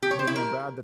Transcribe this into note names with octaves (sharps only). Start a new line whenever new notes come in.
G4
C#5
C5
E4
A#4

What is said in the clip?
nos lembrar da